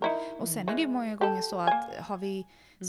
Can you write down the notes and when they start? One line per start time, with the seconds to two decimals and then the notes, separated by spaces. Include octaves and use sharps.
0.02 D#4 E4 A#4
0.68 E3 G#3
1.21 G4 A4
1.67 A#3 G#5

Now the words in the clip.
Mm. Och sen är det ju många gånger så att har vi mm.